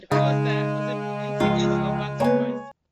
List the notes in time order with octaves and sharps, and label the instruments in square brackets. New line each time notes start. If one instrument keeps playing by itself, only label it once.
[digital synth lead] C#3 [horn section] G#3 [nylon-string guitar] D#4
[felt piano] C#2 F3 [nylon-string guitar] F4
[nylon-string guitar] A#3 B3 [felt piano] C#5 G#5